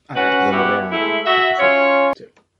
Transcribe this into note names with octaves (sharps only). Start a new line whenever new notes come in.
C#4 F#4 B4 F#5
B3 E4 F#4 G4
G#3 A3 E4
F#4 E5
C#4 F4 C#5